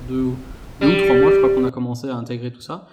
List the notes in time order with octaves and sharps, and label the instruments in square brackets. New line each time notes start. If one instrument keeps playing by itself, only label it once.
[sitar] G3